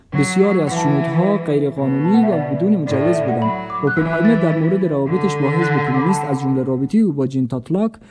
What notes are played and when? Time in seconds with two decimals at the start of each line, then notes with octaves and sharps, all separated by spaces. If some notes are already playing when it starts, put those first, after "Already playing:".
0.13 F#3
0.67 E3 F#5
0.76 A5
0.85 F#5
1.22 E5
1.78 B2
2.05 A5
2.14 F#5
2.23 E5
2.33 D5
2.87 A2 D5
3.01 D5
3.15 E5
3.28 F#5
3.42 F#3 B5
3.70 D6
3.87 F#6
3.97 E3 E6
4.10 F#6
4.25 A6
4.52 A6
5.07 D3
5.62 F#6
5.87 E6
5.94 D6
6.02 B5
6.09 A5
6.16 F#5